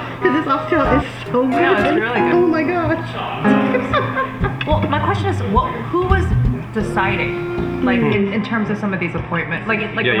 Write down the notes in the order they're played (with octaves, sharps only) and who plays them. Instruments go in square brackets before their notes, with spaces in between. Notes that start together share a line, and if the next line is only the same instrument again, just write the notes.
[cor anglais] B3
D#5
D#5
[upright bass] C#2 [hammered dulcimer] A#3 D4 F#4
[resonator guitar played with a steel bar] G#2
C3 F3 D4 F#4 F5
C4 F#4 C5 D#5 F5
[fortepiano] B3 F4 G#5
G#3 C4 C#4
[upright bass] C3 C#4
G2
D3
E2
C#2 B2
B3
[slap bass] D1 [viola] F4
[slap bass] A#1 F#2